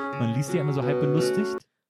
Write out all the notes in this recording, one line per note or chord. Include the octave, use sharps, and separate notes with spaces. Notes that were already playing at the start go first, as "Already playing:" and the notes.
Already playing: C#4 G#4
C#3
F#3 C#4
B2
A3 C#4 F#4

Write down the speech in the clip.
man liest die ja immer so halb belustigt.